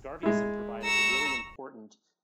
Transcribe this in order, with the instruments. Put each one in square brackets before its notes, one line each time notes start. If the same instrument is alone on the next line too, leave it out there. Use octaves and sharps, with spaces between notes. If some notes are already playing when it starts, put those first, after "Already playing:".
[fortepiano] G#3 E4
[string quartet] A#5 C#6 E6